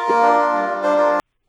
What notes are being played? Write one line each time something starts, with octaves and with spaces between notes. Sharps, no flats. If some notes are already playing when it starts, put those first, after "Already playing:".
Already playing: F4 A#4
A#3
D4
F4
G3
G3
D4 C5
F4 A#4